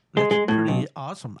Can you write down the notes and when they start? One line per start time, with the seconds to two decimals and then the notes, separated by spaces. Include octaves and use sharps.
0.17 G#3
0.31 G#3
0.48 A2
0.68 B1